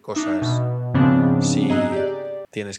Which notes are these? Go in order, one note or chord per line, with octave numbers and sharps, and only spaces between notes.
D4 D#4 E5
B2
G#2 C#3 F3 B3 C4 D4
G#4 D#5 A#5 E6 F#6
G4 D5